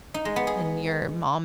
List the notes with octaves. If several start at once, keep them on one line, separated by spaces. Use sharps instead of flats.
D#4
G#3
B3
G#4